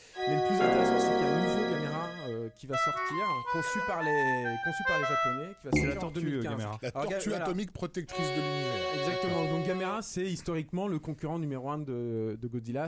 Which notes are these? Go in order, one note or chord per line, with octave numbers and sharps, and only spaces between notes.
F#4 D#5 G#6 B6
C2 A#3 F5
E5
F#4
C6
B4
A5
G5
G5
C5
E5
D2 C7
F#4 C#5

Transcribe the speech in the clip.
Mais le plus intéressant, c'est qu'il y a un nouveau Gamera euh, qui va sortir, conçu par les conçu par les Japonais, qui va C'est la sortir en tortue, 2015. Gamera. La Alors, tortue voilà. atomique protectrice de l'univers. Exactement. Donc Gamera, c'est historiquement le concurrent numéro un de, de Godzilla.